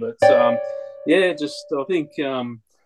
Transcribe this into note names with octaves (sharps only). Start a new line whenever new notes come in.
C#5 D5 G5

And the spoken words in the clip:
But um, yeah, just I think um,